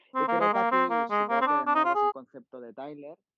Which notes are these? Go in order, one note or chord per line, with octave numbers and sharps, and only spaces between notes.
C4
A#3
G#3
A#3
C4
A#3
G#3
A#3
C4
D4
D4
D#4
F4
G#4